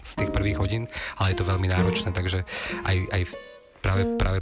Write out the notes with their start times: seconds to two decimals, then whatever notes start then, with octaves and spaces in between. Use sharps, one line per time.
0.18 D2 G#2 C#4 D4 G4 D#5
1.31 E4 F4 G4
1.76 F3 B3 E4 F#4 A4 A#4
1.95 G#3
2.69 G#3 F4
3.33 B4 C#5 D5
3.95 A#3